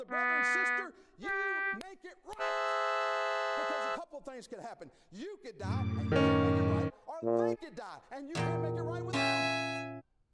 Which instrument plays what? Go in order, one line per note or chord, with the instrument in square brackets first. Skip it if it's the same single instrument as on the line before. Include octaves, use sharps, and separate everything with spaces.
[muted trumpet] B3
G4
[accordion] G#4 C5 E5 A5 E6 F#6
[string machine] F#2 A2 D6
[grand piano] D#3 C#4
[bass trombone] A#2
[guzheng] E2 A#2 G5
[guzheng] C#4 F4 [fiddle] E5 G#5